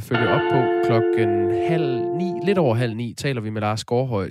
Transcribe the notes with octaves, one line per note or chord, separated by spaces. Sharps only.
F4 A4 F5 F#5 A5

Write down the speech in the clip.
følge op på klokken halv ni, lidt over halv ni, taler vi med Lars Gårdhøj,